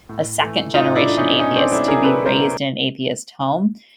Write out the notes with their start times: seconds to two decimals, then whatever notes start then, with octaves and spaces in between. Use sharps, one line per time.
0.09 A2
0.41 E3 A3
0.74 A2 D#4 F4
0.96 D4 E4
1.07 E3 A3
1.18 C#4 D#4
1.39 B2 C#4 D#4
1.56 C4 D4
1.71 F#3 A3 D4 E4
1.88 G#4 A#4
2.04 B2 A4 B4
2.26 A#4 C5
2.37 F#3 A3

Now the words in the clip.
a second generation atheist, to be raised in an atheist home.